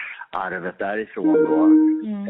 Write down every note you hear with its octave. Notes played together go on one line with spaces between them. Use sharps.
D#4
A#4
D#4